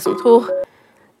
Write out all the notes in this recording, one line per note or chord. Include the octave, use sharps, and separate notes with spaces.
F#4 D#6
C#5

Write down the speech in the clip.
som tror.